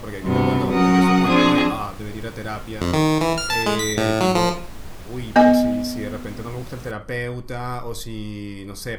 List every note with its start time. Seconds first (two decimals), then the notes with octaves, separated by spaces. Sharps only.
0.22 D2 G2 C3 B3
0.70 F#3 C#4 A#4 F#5 D#6
1.27 F3 C4 D4 G#4
2.81 F2
2.93 D#3
3.21 E3
3.38 F6
3.50 A5
3.66 G#3
3.79 B6
3.97 A2
4.21 F#3
4.35 F3
5.36 B3 D#5 G#5